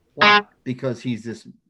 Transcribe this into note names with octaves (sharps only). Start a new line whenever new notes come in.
G#3